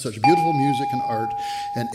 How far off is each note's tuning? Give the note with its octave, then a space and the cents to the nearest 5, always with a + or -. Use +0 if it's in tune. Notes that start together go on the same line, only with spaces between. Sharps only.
G#5 -35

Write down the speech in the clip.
such beautiful music and art, and